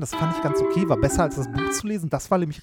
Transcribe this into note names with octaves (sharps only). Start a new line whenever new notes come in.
D#4 E4
D4
D#4
G4
F#4
F4
C#4
D4
C#4
D4 G4